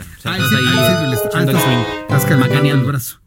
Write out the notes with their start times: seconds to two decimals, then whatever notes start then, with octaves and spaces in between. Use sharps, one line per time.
0.38 G#2 D3 D#6 F#6
0.73 A4 E5
1.13 G#4 D#5
1.55 A2 E3 B3 D#4 C5
2.09 A2 C#3 F#3 G4 B4 C5
2.50 B3 G4 D5